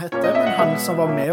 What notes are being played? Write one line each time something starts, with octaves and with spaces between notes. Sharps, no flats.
A#2 A#3 C#4 C#5
D#5
E5
F#5
B2 G#3 B3 E5
A#2 A#3 C#4